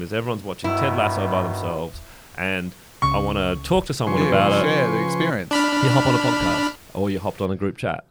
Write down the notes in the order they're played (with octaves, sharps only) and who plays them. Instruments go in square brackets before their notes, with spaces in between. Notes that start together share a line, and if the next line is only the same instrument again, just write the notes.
[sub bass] G2 [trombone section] B2 D#3 F#3 [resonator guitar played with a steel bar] E4
[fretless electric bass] C#2 C#3 [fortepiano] C#6
[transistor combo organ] C#3 F3 B4 G#5 C6 C#6
[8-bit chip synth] D4 B5 F6